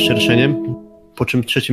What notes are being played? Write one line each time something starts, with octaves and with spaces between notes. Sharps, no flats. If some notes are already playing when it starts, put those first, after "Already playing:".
Already playing: F2 E3 G#3 E4